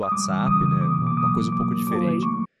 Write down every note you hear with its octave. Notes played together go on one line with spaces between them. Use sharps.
D#6
G3 D6
E3
C#3 D#6
E3 D#6
A#3 D6
B2
D6
F#3 D#6
A#3
F#3 D6
A#3
F#3 D6
D#3
A3 C#6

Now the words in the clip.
WhatsApp, né? Uma, uma coisa um pouco diferente.